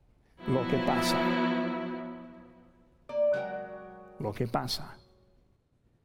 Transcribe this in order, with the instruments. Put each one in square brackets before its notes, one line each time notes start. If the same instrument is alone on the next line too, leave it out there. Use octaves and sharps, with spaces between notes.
[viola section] F3 F#3 B3 E4
[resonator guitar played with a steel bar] A#3 D5
F#3 G#3 F#4 A#4 F#5 G5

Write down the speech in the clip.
Lo que pasa. Lo que pasa.